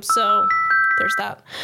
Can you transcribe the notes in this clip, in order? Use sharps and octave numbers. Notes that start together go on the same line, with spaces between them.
E6
E6
B6
G6
B6